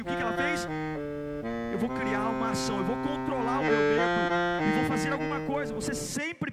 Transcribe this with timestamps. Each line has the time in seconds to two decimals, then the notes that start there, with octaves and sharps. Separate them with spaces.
0.06 F3
0.36 F3
0.68 D#3
0.96 D3
1.43 A#2
1.88 C3
3.61 D#3
3.69 D3
3.98 F3
4.29 F3
4.59 D#3
4.89 D#3
5.18 D#3
5.49 D3
5.80 D3